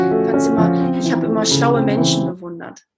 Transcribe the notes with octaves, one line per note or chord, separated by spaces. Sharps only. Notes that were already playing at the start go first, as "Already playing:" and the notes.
Already playing: F3 C#4 F#4
A3
C#4
F3
C4
E3
A3
C#3
C4
E3